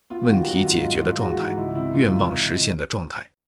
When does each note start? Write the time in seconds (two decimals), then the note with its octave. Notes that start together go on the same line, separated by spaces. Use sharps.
0.10 B3 F4
0.23 G4
0.28 D#3 F#4
0.47 F#3 F#4
0.65 G#2 F4
0.83 G#2 F4
1.02 E3 F4
1.20 G#3 F#4
1.39 G#2
1.57 C#2 E4
1.75 C3 E4
1.94 E3 F4